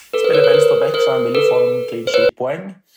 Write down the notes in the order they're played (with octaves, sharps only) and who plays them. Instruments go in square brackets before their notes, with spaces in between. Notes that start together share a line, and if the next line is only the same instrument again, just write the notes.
[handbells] A4 B4
A#4 C5
B4 C#5
A#4 C5
A#4 C5
A#4 C5
A4 B4
C5
B4 C#5